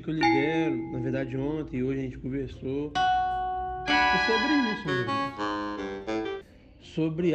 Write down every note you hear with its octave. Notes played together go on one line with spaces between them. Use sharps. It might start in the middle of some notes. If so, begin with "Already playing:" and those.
E4 G#5 C7
F#4
D4 F#5 G#5 B5
F#3
C#4
G#2
G2
A2
G4